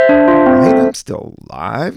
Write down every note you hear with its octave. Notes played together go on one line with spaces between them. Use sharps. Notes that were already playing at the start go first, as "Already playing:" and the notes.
Already playing: C5 E5
D4
F4
C4
A4